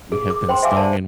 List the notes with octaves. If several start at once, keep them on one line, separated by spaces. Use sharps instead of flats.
G#4
D6
C5 G5 B5 C6
E5 F5 G#5 D6
C5 D5 A5